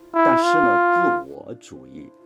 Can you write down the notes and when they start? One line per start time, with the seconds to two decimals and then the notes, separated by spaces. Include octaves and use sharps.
0.15 E4
0.43 F4